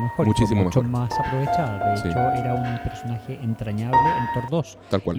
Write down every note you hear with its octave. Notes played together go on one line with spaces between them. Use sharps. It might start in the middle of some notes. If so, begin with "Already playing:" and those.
Already playing: A#5
A5
F5
F5
F#5
A#5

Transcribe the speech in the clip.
mejor. Muchísimo mucho mejor. más aprovechada. De Sí. hecho, era un personaje entrañable en Thor 2 Tal cual.